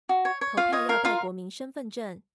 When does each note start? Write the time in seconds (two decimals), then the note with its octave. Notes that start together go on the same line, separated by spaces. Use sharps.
0.09 F#4
0.25 C#5
0.41 C#5
0.57 F4 F5
0.73 C#5 D#5
0.89 A#4 F5
1.05 F4 F5